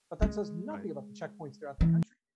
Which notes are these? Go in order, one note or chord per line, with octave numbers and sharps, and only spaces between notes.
G#3
E3